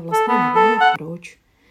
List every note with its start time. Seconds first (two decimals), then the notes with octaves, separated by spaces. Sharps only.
0.12 A4
0.28 B3
0.56 A4
0.81 F#5